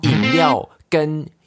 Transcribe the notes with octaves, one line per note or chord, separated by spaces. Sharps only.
A#2
D#3
G#2
C4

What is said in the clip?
饮料跟